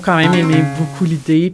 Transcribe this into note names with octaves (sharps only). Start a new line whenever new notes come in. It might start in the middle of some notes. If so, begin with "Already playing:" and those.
D3
F#3
C4
C#3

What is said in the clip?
quand même aimé beaucoup l'idée,